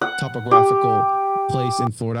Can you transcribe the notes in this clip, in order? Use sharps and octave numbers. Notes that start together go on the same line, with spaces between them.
F#5
G4